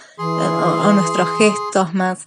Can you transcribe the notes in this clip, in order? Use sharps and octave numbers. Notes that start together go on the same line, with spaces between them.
E3 G#4 C6